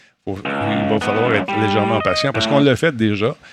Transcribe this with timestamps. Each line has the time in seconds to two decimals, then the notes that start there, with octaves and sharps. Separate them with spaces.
0.45 C#2
1.02 G#2 B3
1.25 C#2 F#2
1.49 G3
2.01 D#5
2.35 A2